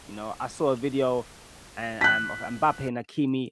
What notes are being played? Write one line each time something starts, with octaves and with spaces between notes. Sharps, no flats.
F#6 B6